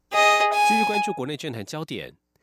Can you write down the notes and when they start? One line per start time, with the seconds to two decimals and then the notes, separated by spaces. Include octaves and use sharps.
0.12 G#4 D#5
0.53 G#5